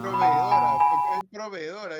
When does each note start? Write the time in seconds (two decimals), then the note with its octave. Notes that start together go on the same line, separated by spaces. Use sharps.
0.06 C#6
0.14 B5
0.21 F#5 A5
0.51 G#5 B5
0.80 G#5 B5